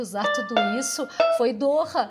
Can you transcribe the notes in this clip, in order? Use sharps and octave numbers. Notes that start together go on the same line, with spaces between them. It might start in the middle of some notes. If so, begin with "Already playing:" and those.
D5
F5
E5